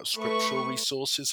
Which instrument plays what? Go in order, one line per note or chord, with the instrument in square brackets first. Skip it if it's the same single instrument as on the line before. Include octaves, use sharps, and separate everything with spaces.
[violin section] A3 B4 C#6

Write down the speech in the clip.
of scriptural resources